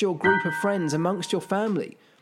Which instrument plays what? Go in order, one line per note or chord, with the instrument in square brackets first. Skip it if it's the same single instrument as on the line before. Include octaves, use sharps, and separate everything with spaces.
[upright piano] A#5 F#6 G6 B6